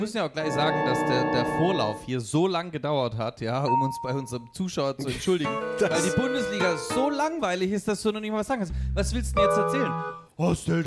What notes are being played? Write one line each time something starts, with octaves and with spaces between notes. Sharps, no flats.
B1 D3 D#3 C#5 A5
A#5
A3 C#5
D#3 B4
D4 A#4
F4 A4 A#4
D#4 A4
C2
E3 G#4 B4 D5 D6